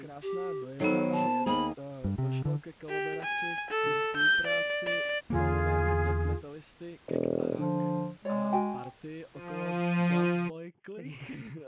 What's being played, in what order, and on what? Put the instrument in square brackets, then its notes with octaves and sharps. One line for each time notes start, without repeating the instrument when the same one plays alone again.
[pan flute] G4
[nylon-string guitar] D#3 F#3 [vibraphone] B3 C5 [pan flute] A4
[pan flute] A5
[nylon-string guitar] D#2 A#3 G#4 [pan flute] B5
[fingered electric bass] G2
C3
D3
[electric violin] G4
G#5
A4
G6
D5
D5
[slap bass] E2 D3 A#3 [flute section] F4 G#4
[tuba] E1
[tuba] D3 [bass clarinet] F3
[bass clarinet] G#3 [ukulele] C#5 D5
[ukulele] F#4 G5 G#5
[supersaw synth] F3 D#7